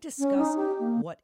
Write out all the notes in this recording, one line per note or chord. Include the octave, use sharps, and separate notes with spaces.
C#4
D#4
G4
A#3